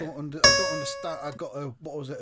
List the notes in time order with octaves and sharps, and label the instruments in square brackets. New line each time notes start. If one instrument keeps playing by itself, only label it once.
[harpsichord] C#5